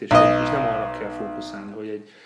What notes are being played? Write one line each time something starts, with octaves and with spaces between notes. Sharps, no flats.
B1 D#5